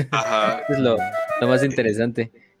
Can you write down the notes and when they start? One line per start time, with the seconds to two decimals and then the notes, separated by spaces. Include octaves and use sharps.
0.21 E5
0.41 D#5
0.53 F#5
0.62 E5
0.98 F#5
1.13 E5
1.29 D#5
1.44 C#5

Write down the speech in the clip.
Ajá. es lo, más interesante.